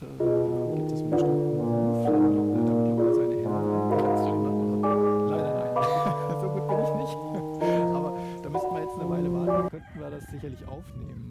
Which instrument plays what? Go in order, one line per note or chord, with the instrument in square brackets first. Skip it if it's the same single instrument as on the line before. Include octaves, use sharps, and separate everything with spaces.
[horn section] B2 [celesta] F4 G#4 D#5
[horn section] D#3
[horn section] D3 [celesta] D4 F4 B4 D5 F#5
[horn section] A#2
[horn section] G#2 [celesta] D#4 A#4 D5 F#5
[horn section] A#2
[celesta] F4 G#4 D5
[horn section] G#2
[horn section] G#2 [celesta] F#4 A#4 F5 B5
[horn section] G#2
[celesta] G#4 D5 G#5 D6
[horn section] B2
[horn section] D3 [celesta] B4 F5 B5 D6
[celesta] A#4 D#5 G#5 B5
[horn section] D#3
[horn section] F3 [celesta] F4 A#4 D#5 A#5
[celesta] F#4 D5 F#5 B5
[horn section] F3
[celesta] F#4 D5 G#5 D6